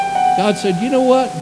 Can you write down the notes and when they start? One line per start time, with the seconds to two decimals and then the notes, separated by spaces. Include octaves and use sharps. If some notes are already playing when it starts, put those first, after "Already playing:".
Already playing: G5
0.15 F#5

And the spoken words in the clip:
God said, You know what?